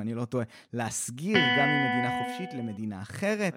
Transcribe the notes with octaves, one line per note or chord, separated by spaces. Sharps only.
B3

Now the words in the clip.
אני לא טועה, להסגיר גם ממדינה חופשית למדינה אחרת.